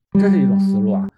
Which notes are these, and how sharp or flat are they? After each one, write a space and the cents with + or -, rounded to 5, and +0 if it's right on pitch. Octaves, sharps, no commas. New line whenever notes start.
G3 -5